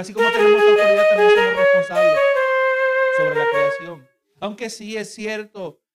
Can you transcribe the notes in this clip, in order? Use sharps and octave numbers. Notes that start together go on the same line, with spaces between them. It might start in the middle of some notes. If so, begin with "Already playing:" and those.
A#4
A#4
G#4
G#4
D#5
D#5
G#4
A#4
C#5
D#5
C#5
C5
A#4
C#5